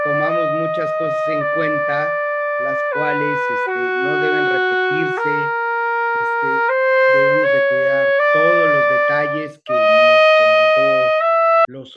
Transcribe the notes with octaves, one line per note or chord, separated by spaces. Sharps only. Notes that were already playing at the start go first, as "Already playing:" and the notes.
Already playing: D5
D#5
D5
B4
F#4
A#4
C5
C#5
D5
D#5
E5